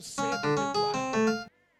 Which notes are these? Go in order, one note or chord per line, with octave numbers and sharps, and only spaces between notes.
C#4
F5
D3
C#4
G#4
C4
A3
F5